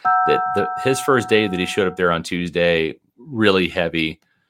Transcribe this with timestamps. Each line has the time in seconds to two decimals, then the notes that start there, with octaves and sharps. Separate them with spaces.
0.05 F#5 A#5 E6 G6